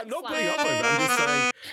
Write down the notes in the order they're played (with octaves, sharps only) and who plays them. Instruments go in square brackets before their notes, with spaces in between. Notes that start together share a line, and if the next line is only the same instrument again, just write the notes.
[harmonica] D#4
D4
D#4
A#3
C4
B3
A#3
B3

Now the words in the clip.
I'm not putting up over. I'm just saying,